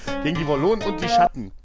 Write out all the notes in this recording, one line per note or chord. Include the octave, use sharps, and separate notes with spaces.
C#4
D3
D#4
A#3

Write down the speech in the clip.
gegen die Wollonen und die Schatten.